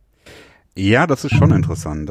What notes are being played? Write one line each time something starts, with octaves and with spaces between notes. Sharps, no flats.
F#2 A2 D3 E3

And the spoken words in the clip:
Ja, das ist schon interessant.